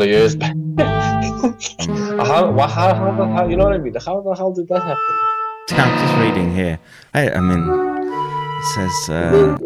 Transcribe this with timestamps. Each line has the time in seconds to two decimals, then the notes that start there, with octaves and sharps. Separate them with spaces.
0.15 D#3 E3
0.78 G#1 A3 G4
1.88 G#3
2.50 A2
2.99 A2
3.46 G#1
4.73 A4
5.71 F3 A#3 D#4 B4
7.37 D#2 D3 F#5 D#6 E6
7.64 D4 F#4
8.09 D3 A4 A#4 B5
9.24 G#3 C#4 D4